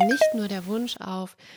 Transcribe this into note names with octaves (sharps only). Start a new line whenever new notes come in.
F5
G6
D#5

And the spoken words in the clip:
nicht nur der Wunsch auf,